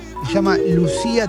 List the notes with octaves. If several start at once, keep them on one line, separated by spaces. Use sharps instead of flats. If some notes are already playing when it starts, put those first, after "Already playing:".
B5
E4
G4
A#4
F#4
C#5
A#5